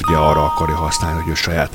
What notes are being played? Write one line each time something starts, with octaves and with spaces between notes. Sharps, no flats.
A#5 D#6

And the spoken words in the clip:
ugye arra akarja használni, hogy ő saját